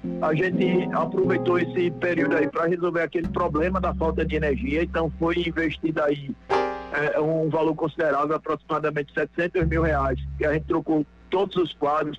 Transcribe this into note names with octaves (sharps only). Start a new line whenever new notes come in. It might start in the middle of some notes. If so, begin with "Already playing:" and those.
F3 A3 C4
E3 F#3 G#3 B3 C4 D#4
B2 C4 G#4
C#4 D4 G4 G#4 B4 C#5
C#2 F#3
C4 G4 G#4 A#4 C5 D5
C#2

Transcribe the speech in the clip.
a gente aproveitou esse período aí para resolver aquele problema da falta de energia, então foi investido aí é, um valor considerável, aproximadamente 700 mil reais, que a gente trocou todos os quadros,